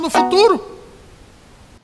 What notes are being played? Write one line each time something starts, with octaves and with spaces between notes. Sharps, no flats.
B3 F#4 A#5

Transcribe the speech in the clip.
no futuro?